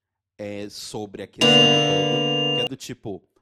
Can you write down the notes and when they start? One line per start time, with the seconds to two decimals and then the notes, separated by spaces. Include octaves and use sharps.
1.41 D3 A#3 B3 F7